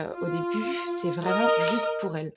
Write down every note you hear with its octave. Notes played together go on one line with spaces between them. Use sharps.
F4
A#4 D#5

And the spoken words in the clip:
au début, c'est vraiment juste pour elle.